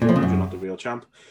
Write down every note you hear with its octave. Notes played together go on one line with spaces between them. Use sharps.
A#2
F3
C#3
F#2